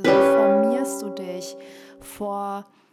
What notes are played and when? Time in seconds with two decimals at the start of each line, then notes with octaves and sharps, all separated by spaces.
0.04 G3 C#4 B4